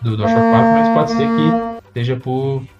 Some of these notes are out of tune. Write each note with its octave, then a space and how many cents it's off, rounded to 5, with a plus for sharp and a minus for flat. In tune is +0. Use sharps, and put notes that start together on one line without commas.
A#3 -35
A#3 -25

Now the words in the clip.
do DualShock 4, mas pode ser que seja por